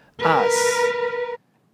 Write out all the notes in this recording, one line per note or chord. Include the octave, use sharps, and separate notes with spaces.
A#4 B4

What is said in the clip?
us